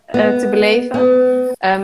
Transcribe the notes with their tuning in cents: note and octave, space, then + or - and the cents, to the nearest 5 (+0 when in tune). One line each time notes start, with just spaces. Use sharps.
B3 +0
B3 +40